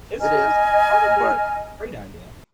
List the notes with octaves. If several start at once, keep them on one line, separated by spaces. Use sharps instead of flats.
D#5 G#5 A#5 F6